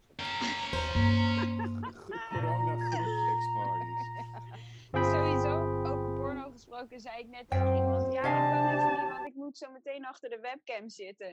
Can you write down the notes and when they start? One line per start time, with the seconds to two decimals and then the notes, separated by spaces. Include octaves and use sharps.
0.19 C#4 G5 A#5
0.73 D#2 C5
0.95 G2 A#3
2.31 A#2 A#5 F6 D#7
4.93 G1 C4 F4 G#4 G5 B5
7.52 F#2 C4 C5 G5
8.24 C3 D4 G4 D#5 F5 G#5 A5